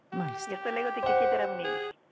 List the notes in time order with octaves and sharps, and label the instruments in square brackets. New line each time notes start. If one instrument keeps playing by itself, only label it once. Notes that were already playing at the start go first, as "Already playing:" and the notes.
[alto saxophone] G4
[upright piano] C5 F#5
[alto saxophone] G#4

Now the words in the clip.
Μάλιστα. Γι' αυτό λέγονται και κύτταρα μνήμης.